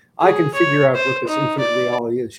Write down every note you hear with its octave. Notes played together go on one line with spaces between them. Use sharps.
G#4
C#5
C5
D#4
D5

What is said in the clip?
I can figure out what this infinite reality is.